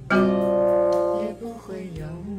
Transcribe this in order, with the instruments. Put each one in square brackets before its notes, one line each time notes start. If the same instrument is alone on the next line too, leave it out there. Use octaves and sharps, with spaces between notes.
[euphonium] F3 [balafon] G3 C4 F#4 [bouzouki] D5 D#5